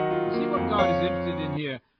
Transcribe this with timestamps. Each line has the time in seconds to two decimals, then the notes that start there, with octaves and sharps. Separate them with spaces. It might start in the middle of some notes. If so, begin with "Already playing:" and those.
Already playing: D#3 F#3 D#5 F#5
0.11 F4
0.34 A#3
0.57 F2
0.79 F3 C#5 F5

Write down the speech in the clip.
You see what God is interested in here?